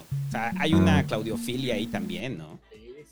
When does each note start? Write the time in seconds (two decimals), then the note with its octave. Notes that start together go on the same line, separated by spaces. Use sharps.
0.12 C#3
0.32 A3
0.52 F#3
0.72 F#2 A3
0.92 D3
1.12 A#3
1.33 A#3
1.53 D4
1.73 A#3
1.93 G#3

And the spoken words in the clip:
O sea, hay una claudiofilia ahí también, ¿no?